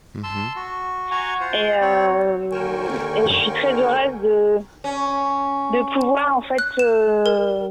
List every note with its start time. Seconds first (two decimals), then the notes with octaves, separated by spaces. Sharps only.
0.23 A5 C6 E6
0.56 F#4
1.11 F#4 F#5 G#5 A#5
1.41 F4 C5 F#5
1.81 C4 C#5
2.52 D#2 D3 A#4 G5 G#5 C#6
4.84 C#4
6.58 F#6
6.79 E7
7.26 A#4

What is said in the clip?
Mhm. Et euh, et je suis très heureuse de de pouvoir en fait